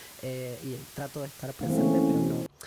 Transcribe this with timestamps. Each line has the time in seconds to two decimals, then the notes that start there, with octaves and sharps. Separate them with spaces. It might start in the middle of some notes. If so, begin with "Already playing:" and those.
1.61 A#3
1.65 E3
1.69 C4
1.73 A3
1.78 C#4